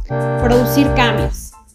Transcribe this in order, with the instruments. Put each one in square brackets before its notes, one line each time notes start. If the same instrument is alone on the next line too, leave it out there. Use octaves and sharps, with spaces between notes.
[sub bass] C3 [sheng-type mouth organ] A#3 D4 G5